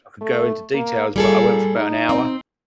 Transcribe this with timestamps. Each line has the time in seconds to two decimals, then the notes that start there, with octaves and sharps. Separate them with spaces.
0.21 A3
0.74 A#3
1.16 A#2 G3 G#4 A4
1.76 D#4
2.09 C4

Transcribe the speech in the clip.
I could go into details, but I went for about an hour.